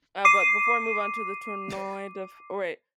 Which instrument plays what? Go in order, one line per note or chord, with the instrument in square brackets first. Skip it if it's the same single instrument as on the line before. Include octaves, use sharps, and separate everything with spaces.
[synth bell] D6 C7 D#7